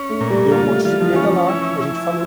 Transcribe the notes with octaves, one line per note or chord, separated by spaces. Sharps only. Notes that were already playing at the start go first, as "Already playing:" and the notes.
Already playing: C#4
A3
A#2
G3
A#3 F4
G3
A3
G3 F4
F3
E3 C#4
F3
E4
E4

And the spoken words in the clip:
deu um monte de treta lá, a gente falou